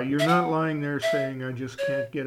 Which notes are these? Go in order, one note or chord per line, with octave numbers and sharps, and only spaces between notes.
E5
F#5
E5
C#5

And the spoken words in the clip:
you're not lying there saying, I just can't get